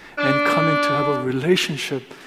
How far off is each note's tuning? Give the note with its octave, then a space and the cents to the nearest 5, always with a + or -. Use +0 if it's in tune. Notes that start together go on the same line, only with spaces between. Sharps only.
D4 -15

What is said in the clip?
and come into have a relationship